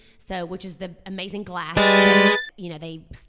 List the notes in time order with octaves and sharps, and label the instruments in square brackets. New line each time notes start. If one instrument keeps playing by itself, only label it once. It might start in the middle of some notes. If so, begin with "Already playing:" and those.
[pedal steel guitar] G3 [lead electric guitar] G#4 D#5 [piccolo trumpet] B4 [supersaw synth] A6